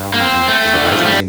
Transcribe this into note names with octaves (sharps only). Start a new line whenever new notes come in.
A#3
C4
A3
D3
D#3
F3
G3